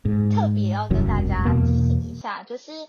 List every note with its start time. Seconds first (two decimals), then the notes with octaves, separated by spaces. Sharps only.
0.05 G#2
0.91 E1 C2 F#2 F#3
1.45 E2 B2 A#3